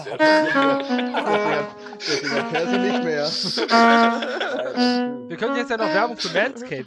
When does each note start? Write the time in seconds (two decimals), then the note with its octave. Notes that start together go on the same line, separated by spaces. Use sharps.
0.20 D#4
0.55 C#4
0.89 B3
1.25 G#3
2.31 A#3
2.65 B3
3.71 A#3
4.76 B3
5.47 C#4
5.81 D#4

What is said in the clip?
hat jetzt. er von mir. Deswegen hat, deswegen hat Percy nicht mehr. Wir können jetzt ja noch Werbung für Manscaped